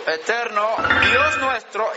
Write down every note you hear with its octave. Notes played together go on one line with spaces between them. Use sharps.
E6
F6
A6
G6
D#7